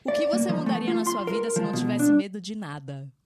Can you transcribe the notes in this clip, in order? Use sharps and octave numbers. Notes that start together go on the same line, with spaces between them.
D5
A#3
F3
A3
F4
C6
A#4
F3
B2
D4